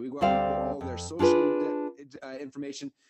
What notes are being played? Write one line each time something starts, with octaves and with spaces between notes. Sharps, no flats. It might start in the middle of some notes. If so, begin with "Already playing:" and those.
D2 G3 C4 C5 D5 F5
F2
D4 F4 G#4 B4